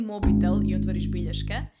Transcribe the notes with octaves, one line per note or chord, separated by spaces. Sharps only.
G#1 G#3 C#4